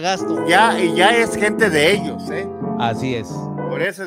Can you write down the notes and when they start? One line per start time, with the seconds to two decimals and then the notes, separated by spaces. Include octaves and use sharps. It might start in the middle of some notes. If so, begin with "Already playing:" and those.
0.15 G4
0.19 A2 G#4
0.37 B4
0.53 F3 A3 B4
0.71 A4
0.88 A2 G#4
1.11 G#4
1.23 F3 A3
1.35 G#4
1.57 F#2
1.92 C#3 F#3 A3
2.27 F#2 G4
2.60 C#3 F#3 A3
2.95 F2
3.29 D3 G3
3.58 B4
3.65 C5